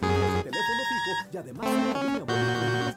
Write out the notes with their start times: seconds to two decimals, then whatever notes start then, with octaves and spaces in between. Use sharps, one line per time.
0.02 F#2 G#4
0.53 A#5 G#6 A#6
1.63 A3 C4
1.95 C#4
2.28 A#2 F#4 G6